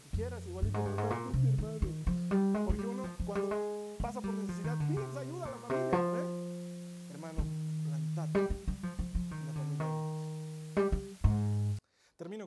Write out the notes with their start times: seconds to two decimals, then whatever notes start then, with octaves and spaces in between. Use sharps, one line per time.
0.13 F2
0.62 G2
0.74 G#2
0.85 G2
0.98 G#2
1.10 A#2
1.34 C3
1.58 D#3
1.82 D#3
2.07 F3
2.31 G3
2.54 G#3
2.69 G#3
2.79 G3
3.04 F3
3.20 F3
3.35 G3
3.51 G#3
4.00 G#3
4.24 G3
4.49 F3
4.64 D#3
4.80 D3
4.96 C3
5.45 A#2
5.70 C3
5.93 F3
7.38 D#3
8.35 G3
8.50 G3
8.68 G3
8.83 F3
8.99 F3
9.15 F3
9.31 D#3
9.56 D3
9.80 D#3
10.77 G3
10.92 G3
11.24 G#2